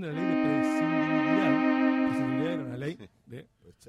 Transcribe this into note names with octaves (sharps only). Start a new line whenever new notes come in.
C4 D#4